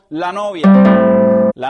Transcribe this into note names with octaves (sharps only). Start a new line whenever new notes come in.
G3
C4
A2